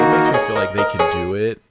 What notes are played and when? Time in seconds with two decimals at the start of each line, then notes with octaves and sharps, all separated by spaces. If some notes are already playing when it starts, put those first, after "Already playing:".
Already playing: D#3 A#3 D#4 F#4
0.12 A#4 D#5
0.26 D#5
0.34 G#4 C#5
0.56 A#4 D#5
0.78 A#4 D#5
0.99 G#4 C#5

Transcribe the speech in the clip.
It makes me feel like they can do it.